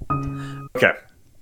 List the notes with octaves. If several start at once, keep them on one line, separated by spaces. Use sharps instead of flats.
C#3 D#6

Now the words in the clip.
Okay.